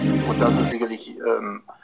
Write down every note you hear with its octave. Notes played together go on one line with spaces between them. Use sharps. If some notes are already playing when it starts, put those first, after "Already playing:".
Already playing: D#2 D3 G3 C4 D#4
F5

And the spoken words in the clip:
Und das ist sicherlich ähm,